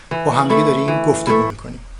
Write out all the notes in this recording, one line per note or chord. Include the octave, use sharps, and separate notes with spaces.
E3
A3 E4
E3
A3 E4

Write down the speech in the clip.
با همدیگه داریم گفتگو می‌کنیم.